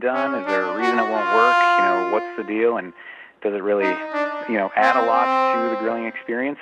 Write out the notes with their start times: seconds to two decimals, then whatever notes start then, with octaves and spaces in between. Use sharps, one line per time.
0.13 C#4
0.47 D4
0.81 F#4
1.14 F4
3.81 D#4
4.13 D4
4.81 C4
5.13 C4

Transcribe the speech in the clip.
done? Is there a reason it won't work? You know, what's the deal? And does it really, you know, add a lot to the grilling experience?